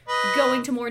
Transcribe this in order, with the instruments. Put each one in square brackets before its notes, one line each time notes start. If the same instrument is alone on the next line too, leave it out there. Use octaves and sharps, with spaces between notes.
[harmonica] B4 D#5